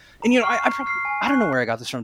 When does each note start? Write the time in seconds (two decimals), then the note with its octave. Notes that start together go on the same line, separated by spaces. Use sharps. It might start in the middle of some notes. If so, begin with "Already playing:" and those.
0.22 A#5
0.42 C#6 F6 C7
0.63 A#5
0.84 C#6 F6 C7
1.05 G#5
1.26 C#6 F#6